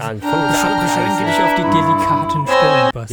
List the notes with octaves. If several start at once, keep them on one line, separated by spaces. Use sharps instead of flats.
D4 G5 A#5 F6
E4 B4 A#5
G2 E4 B5
C4 C5 C#5 D#5 G#5 E6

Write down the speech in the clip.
an. Von unserer beschränke dich auf die delikaten Stellen, Basti.